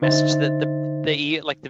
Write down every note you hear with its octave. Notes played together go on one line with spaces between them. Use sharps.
D3 D#4 C5 E5 A6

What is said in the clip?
message that the the E- like the